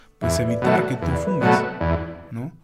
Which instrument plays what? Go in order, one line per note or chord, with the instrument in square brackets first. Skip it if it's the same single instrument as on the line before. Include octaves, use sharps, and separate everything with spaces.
[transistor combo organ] E2 [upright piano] E5
[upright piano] B4
D5
[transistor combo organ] B2 F#3 A3
[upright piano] D5
[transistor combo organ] E2 [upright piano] B4
[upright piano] D5
B4
[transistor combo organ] B2 F#3 A3 [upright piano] D5
[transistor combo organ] E2 [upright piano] D5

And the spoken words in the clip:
pues evitar que tú fumes, ¿no?